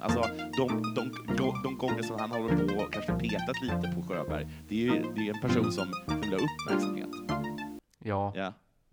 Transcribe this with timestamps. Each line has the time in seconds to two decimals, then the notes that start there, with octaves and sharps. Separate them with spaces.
0.09 F2 D#3 A#3 D#4 A5
0.23 F5
0.39 F5
0.53 A#5
0.68 A#2 A3 D#4 D6
0.84 D#6
0.98 F6
1.13 D6
1.28 D2 C3 G3 A#3 F4 A#5
1.44 C6
1.55 D6
1.66 C6
1.88 A#2 A3 D4 F4 A#5
2.03 A5
2.18 D#5
2.33 D5
2.48 D#2 D3 F3 A#3 D4 A#4
2.58 A#4
2.68 C5
2.79 D#5
2.94 D#5
3.08 C2 A#2 F3
3.29 A5
3.39 G5
3.54 A#5
3.68 F2 D3 F3 A5
3.84 G5
4.13 C5
4.28 D#2 D#3 A#3
4.88 A2 F3 A#3 D#4 A#4
5.04 C5
5.18 A5
5.34 A5
5.48 G2 F3 C4 F4
5.64 D#6
5.78 F6
5.93 D#6
6.08 D#2 D#3 A#3 D6
6.23 A#5
6.38 A5
6.48 A#5
6.59 D6
6.68 A2 G3 A#3 D4 F4 F6
6.83 D#6
7.13 D#6
7.29 D#2 D3 A3 D4 F4 C6
7.44 A#5
7.58 A5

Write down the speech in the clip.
Alltså, de, de, Ja. de gånger som han håller på och kanske petat lite på Sjöberg, det är ju det är en person som, som vill ha uppmärksamhet. Ja, Ja.